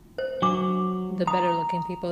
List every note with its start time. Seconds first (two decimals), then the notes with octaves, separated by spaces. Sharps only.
0.18 C5
0.42 F#3 D4 D6
1.27 A#5 D#6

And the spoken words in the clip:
the better looking people.